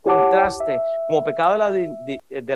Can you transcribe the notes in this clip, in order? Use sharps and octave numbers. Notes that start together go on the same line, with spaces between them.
E4 G4 C#5 F#5 A5 D6
E5